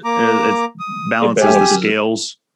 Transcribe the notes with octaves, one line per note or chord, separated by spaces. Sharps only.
A#3 A#5 D6
D#6
G4 G#5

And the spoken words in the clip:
it, it balances the scales.